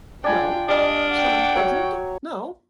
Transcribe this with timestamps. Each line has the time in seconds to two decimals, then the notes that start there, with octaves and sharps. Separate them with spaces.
0.24 D4 F4 G5 G#5 B5
0.69 G3 D4 D#5 F5
1.13 F#5 G5
1.56 F#3 C#5